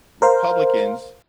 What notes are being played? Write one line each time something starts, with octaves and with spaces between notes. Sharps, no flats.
A#4 C5 F5